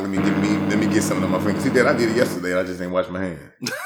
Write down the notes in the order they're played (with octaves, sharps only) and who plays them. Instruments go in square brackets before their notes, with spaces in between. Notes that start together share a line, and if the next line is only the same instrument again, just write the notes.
[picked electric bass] G2 D#3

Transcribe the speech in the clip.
Let me get me. Let me get something on my fingers. See, dad, I did it yesterday. and I just ain't wash my hand.